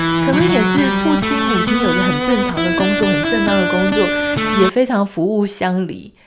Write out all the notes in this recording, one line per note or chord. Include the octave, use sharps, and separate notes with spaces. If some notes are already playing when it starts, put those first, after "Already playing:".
Already playing: E3
F#3
E3
F#3
G3
A3
B3
E4
D4
D4
E4
D4
D4
A3